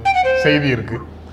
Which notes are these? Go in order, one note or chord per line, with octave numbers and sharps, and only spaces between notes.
G5
F#5
C5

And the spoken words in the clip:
செய்தி இருக்குது